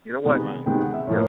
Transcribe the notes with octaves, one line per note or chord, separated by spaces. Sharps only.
C3 D#3 G#3 B3
C3 D#3 G#3 B3 G5
F#5
E5
A2 F3 A#3 C#5